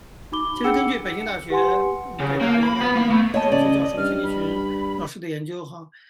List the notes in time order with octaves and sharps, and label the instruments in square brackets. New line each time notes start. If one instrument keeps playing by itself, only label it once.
[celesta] D#4 F#4 B5 D6 G7
D4 G#4 F#5 G5 E6 C#7
C#7
C#7
G4 B4 F#5 G#5 C6
[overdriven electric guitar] C#3
A#3
B5
B3
A#3
A3
[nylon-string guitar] C#5 A5 [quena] D#5
[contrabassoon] C#3 [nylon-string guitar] D5
[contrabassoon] G2 [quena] F6
[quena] B5